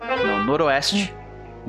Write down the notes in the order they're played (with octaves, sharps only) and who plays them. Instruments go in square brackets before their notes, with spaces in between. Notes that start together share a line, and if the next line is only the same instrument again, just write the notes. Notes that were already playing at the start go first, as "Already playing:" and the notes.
[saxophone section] A#3
C4
B4
G4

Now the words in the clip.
não, noroeste, hum.